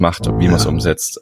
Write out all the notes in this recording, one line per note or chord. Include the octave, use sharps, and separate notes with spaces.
A1